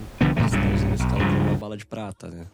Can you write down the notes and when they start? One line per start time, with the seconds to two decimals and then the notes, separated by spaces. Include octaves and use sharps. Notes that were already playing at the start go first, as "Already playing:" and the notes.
0.21 C2 D3 F3 B3
0.37 A2 C#3 E3 A3
0.51 B1 G2 A#2 C#3
0.99 B1
1.19 C#2 G2 C#3 F3